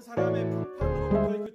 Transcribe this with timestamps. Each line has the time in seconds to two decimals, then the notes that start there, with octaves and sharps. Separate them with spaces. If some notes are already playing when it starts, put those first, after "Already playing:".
0.17 A2 E3 F#4 C#5 D5
0.81 D#1 D2 G#4 C5
1.11 G3 G#3 E5